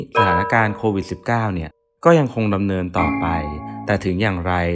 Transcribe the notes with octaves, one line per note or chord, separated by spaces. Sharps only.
A#4 C#5 D5 B5
A1 C#3 G#5 C#6 C7 D7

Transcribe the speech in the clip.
สถานการณ์โควิด -19 เนี่ย ก็ยังคงดำเนินต่อไปแต่ถึงอย่างไร